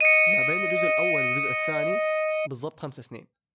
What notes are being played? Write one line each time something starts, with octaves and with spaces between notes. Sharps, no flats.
D#5 C#7 D#7